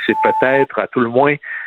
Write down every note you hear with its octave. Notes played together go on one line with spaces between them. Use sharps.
A5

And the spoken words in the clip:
c'est peut-être à tout le moins